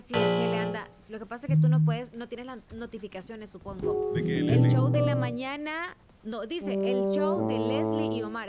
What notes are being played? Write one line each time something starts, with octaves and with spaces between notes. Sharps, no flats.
A#1 B4
D#3
F#4 G#4
E3 G3 B3
D4
B2 B3 C4 D#4 G4 A4
D5
G3
A2